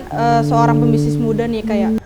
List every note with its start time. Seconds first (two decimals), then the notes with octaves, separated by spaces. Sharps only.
0.13 D3
1.64 A3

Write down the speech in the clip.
uh, seorang pembisnis muda nih kayak